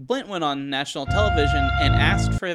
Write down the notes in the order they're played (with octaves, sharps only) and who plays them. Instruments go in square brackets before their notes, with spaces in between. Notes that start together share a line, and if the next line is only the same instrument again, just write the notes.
[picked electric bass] F#1 C2 [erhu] F5
[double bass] A1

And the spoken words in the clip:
Flynt went on national television and asked for